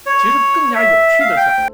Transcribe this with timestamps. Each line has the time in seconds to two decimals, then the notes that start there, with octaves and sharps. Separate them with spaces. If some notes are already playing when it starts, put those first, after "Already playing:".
0.06 C#5
0.75 E5
1.20 F5
1.37 G5